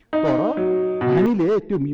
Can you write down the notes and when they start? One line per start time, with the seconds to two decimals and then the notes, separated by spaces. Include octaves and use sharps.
0.13 D#4
0.57 F#3
1.01 B2